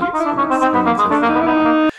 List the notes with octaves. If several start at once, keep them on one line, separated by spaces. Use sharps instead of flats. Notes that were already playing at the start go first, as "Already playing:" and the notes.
F4
D#4
E4
D4
C#4 D#4
C4
C4
B3
A#3
G#3
A3 D4
A#3
D#4
B3
E4
B3 D#4
A#3